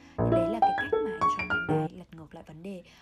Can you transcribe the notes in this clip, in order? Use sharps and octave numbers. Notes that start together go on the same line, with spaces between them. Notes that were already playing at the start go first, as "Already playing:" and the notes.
A#1
E4
G5
G#6
A4
C#6
D7
F6
D#3